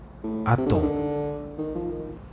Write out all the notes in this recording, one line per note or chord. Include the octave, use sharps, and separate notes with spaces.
A2
C3
D3
D#3
D3
D#3
F3
D#3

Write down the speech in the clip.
Atom.